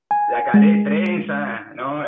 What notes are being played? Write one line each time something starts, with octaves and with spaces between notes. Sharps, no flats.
G#5
G#3